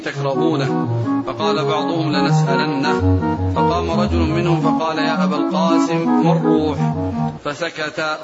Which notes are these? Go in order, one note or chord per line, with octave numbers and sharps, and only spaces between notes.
C#3
E3 B3 D#4 F#4
C#3
E3 B3 D#4 F#4
A#2
G#3 C#4 G#4
A#2
G#3 C#4 G#4
C#3
F#3 C#4 G#4
C#3
F#3 C#4 G#4
D#3
F#3 B3 F#4 A#4
D#3
F#3 B3 F#4 A#4
F#2
E3 A#3 D#4 A#4
F#2
E3 A#3 D#4 A#4
E2
C#3 G#3
E2
C#3 G#3
D#3
A#3 C#4
D#3
A#3 C#4
F#3
C#4 E4
F#3
C#4 E4
E3
B3 D#4 G#4
E3
B3 D#4 G#4
F#2
D#3 A#3
F#2
D#3 A#3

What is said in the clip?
تكرهونه فقال بعضهم لنسألنه فقام رجل منهم فقال يا أبا القاسم ما الروح? فسكت